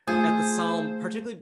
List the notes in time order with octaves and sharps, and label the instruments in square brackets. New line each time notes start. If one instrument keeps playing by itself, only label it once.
[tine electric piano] A3 [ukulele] F4 A4 [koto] G#4 [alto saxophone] C5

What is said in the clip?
at the psalm, particularly.